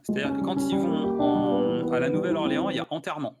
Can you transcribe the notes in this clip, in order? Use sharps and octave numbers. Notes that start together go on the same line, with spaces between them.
G#3
C#4
G3
C#4
G3
A#3
G4
D4
G3
B3
E3
B3
E3
G3
E4
C4
E3